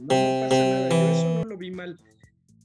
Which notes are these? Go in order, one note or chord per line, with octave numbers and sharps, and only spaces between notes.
C3
C3
E3